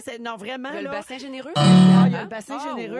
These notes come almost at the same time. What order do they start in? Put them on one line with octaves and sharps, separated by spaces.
D3 A2 F#3